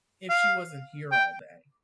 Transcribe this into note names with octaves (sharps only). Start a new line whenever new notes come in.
F5
G5